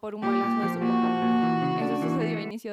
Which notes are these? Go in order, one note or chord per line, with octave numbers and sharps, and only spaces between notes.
A#2 G4
A#2
F3
A#2 F#4
F3
A#2
E3
C#3
D4
E3
A3